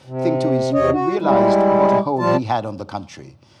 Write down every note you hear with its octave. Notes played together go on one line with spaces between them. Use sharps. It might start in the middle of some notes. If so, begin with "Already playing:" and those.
C3
E2 C3 C#5 D#5
F#4
G3 G#3 E4
F3 G3 F4 A5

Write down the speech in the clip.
thing, too, is you, you realized what a hold he had on the country.